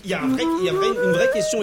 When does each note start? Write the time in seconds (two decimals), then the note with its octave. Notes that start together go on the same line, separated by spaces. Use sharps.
0.21 C4
0.40 E4
0.58 F#4
0.70 F#4
0.77 G4
0.95 B4
1.14 C5
1.33 D#5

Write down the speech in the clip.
il y a, un vrai, y a une vraie question